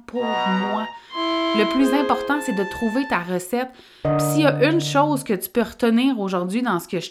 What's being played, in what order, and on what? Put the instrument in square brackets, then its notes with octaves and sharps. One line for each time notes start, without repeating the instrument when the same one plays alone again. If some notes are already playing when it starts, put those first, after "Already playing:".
[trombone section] B2 [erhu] A#5
[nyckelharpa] E4 C6
G#4 C5
A5
[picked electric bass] D3 [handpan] A#4 D#5